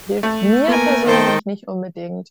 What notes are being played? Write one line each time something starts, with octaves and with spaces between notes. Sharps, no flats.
A3
A#3 B3 A#4 B4 G#5
D#3 A4 C5 G5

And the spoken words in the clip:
hilft mir persönlich nicht unbedingt.